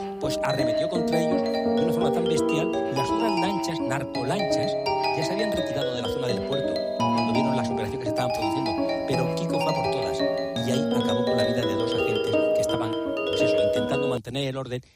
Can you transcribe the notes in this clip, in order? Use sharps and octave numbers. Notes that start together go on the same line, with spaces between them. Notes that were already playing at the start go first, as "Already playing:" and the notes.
Already playing: G3 G4
D#4
D#5
D#4 E5
D#5
A#3 E5
D#5 G5
C#4
E5
D#5 G5
A#3
B4
G4 B4
A#4
E4
G#4
G4 C#5
G#5 B5
E4
A#5
G#5
G5 A#5
E4
C#4
C#3 E5 G#5
D#5 G5
D#4
E5
G4 G5 A#5
E5 G#5
E4 E5
D#5
D#4 C#5
B4
B3
A#4
G3 E5
C#5
D#4
E5
A#2 G#5 B5
E5 G#5
D#4 G5 A#5
G4
D#4
G5
G#5
E4 G5 A#5
E5 G#5
C#4
D#5 G5
E3 E5 G#5
C#4 G#5
G5 A#5
E5
G5
G4 E5 G#5
E5
C#4 D#5
E5
A#2 C#5
A#4
B3 A#4
B4
C#5
G4 D#5
D#5
C#5
E4 B4
A#4
A#4
G4 G#4
A#4
A#4
D#4 G#4
E4 A#4
A#4
C#4
G#4
B4
A#4
D#4 G#4
B4
B3 B4
G#4